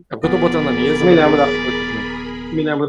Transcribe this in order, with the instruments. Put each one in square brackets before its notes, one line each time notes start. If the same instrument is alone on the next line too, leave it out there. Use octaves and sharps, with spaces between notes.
[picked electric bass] D#1 F3 [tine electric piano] B3 [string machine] G#4 A#4 B5 [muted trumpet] D5